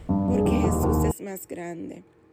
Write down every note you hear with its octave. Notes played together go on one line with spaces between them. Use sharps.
G2
G2
G#4
D#2 G4
D#2
D#2